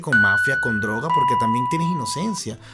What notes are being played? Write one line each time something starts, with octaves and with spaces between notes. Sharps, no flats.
F#6
B5